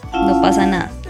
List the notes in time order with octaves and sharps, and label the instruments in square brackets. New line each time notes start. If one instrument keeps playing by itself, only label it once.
[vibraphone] C#4 E4 F4 F5 F#5 A5